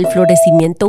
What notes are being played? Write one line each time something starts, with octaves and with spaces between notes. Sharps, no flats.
E5